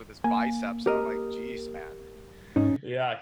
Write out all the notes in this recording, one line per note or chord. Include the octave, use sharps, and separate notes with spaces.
A#3 G#5
G4 A#4 D#5
G#2 C#4 D#4